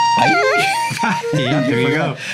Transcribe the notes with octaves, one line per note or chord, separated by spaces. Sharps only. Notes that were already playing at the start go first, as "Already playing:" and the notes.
Already playing: A#5
G5
F5
C5
F5
G5
A#5
A#5
A#5
A#4
C5
F5
D#5
A#4